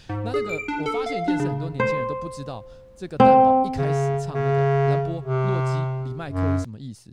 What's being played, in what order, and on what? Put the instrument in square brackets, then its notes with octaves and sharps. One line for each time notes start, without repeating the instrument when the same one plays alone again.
[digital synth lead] G#2
G#4
D7
D4
A4
F5
D4
C#3
[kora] C5
C4
[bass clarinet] C#3
C#3
C3
F#2